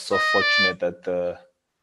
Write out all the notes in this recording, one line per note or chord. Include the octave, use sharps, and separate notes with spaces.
D#5
D5